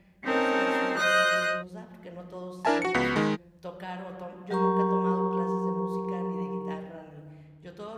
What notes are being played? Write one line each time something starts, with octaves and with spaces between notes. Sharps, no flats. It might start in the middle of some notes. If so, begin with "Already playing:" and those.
C4 C#4 D#4 A#4 A5
C5 D#5 D#6 F#6 G6
D4 E4 A#4 E5 G#5 A5
F#4 C#7
C#2 B3 F#4 B6
D#3 G#3
F#3 G4 A#4 A#5 C#6